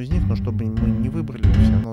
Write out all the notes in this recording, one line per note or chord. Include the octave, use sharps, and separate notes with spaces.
G2
A2
G2
A2